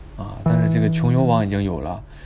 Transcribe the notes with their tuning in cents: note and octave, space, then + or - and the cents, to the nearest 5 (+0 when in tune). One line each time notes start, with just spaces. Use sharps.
E3 -20